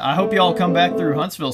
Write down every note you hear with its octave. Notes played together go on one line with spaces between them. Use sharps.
A3
B3
C4
A3